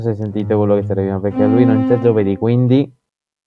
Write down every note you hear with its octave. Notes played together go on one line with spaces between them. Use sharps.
G#2
C4